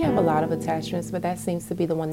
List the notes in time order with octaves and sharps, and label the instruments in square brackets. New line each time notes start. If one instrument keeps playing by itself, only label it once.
[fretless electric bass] A2 D#3 G3 B3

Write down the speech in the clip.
have a lot of attachments, but that seems to be the one